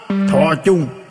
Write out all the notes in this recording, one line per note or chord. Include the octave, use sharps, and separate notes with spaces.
G3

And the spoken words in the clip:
thọ chung,